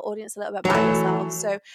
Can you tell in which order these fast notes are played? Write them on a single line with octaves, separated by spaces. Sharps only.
F#3 E3 A3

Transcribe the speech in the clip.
audience a little bit about yourself. So,